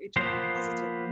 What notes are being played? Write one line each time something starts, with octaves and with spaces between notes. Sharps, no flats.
F3 A#3 B3 C5 C6